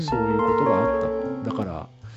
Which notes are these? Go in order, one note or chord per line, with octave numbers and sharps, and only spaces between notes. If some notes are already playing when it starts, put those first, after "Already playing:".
A5
A#3 A#4 A#5
A4 A5
A#3 C6
A#4 A#5
C#4 C#5 C#6
A4
C4
C4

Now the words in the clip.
そういうことがあった。だから